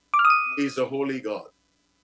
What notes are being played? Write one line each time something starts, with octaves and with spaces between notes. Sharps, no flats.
D6
F6
D#6
D#7